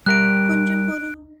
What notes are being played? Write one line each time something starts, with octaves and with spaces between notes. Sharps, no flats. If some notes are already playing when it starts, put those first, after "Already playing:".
G3 G4 A#4 F#6 D7